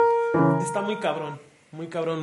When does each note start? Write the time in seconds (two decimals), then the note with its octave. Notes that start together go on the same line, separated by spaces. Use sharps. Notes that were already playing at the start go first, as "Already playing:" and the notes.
Already playing: A#4
0.34 C#3 E3